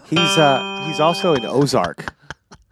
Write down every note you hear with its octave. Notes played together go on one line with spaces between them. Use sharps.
G3 D#7 G7